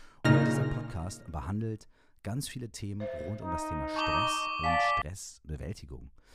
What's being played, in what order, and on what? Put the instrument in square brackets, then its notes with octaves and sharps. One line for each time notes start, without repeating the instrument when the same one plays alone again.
[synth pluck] A#2 C#3 D#4 F6 A#6
[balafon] C5 E5
[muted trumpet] D#4
[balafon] A5 [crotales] C#6 D6 G7
[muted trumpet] D5 [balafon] F5 G#5 A5 [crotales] B6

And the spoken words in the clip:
Und dieser Podcast behandelt ganz viele Themen rund um das Thema Stress und Stressbewältigung.